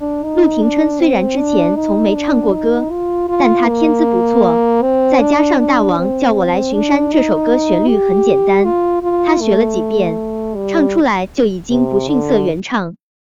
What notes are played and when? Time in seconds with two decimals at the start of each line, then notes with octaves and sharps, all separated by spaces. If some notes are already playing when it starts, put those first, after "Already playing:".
Already playing: D4
0.23 D#4
0.62 D4
1.00 C4
1.38 D4
1.76 D#4
2.15 D4
2.52 D#4
2.91 F4
3.29 F4
3.67 A#3
4.82 C4
5.21 D4
5.59 D4
5.98 C4
6.73 D4
7.12 D#4
7.88 G4
8.65 F4
9.03 F4
9.41 A3
10.55 G3
11.71 C3
12.08 D3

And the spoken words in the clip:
陆廷琛虽然之前从没唱过歌，但他天资不错，再加上大王叫我来巡山这首歌旋律很简单。他学了几遍，唱出来就已经不逊色原唱。